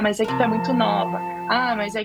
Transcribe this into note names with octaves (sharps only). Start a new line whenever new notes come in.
C3 F3 A#4 A5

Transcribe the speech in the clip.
mas é que tu é muito nova. Ah, mas é